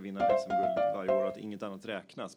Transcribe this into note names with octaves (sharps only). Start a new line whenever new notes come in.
D5 F5
C5 E5
F5
E5
D5 F5
C5 E5